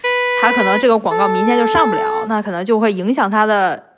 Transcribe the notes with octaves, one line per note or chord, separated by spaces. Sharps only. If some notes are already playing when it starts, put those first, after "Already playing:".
B4
A4